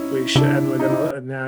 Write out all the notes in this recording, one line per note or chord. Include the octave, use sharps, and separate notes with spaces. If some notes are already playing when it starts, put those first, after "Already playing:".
Already playing: C#4 D#4 E4
C#3 D4 E4
D#4
E4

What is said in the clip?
We should, and we're gonna now.